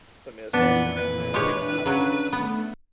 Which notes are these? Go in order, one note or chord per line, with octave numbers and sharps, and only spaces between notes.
F2 A#2 E3 B3 D4
B4
G#3 D4 G4 C#5
C#3 F#3
A3 B3